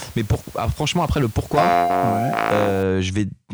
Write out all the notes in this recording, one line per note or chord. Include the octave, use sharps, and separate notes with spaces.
F2 F5 G5
F#2
A1